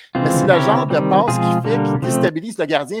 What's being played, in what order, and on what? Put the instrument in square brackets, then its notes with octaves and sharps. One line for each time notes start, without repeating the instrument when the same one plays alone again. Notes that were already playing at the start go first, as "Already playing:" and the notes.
[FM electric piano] C3 [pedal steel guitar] E3 G#3 C4 F4
[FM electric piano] C#3
D3
C3
[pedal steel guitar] C4 E4 G4 A#4 C#5
D#3 G3 C4
[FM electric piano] B2 [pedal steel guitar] F3 G#3 C4 F4 G#4
[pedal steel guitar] D3 G3 A#3
[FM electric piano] C3
[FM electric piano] C#3 [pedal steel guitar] F3 A3 C4